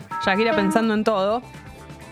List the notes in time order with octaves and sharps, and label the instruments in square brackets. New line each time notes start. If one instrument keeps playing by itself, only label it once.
[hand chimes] A#5 E6 G#6
[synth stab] D#4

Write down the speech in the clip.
Shakira pensando en todo.